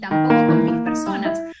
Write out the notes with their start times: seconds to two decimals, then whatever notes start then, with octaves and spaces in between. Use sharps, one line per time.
0.11 D#3
0.30 A#3
0.49 E3
0.68 A#3
0.87 D#4
1.07 G3
1.25 E4